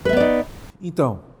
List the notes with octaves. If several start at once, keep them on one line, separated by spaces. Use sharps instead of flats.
B3 D#4 B4 D5 E5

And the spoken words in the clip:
Então,